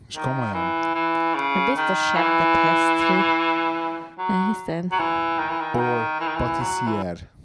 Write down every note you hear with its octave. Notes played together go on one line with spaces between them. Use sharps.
D#3
E3
E3
C#3
D#3
E3
F#3
F#3
E3
D#3
E3
D#3
E3
D#3
E3
D#3
E3
F#3
E3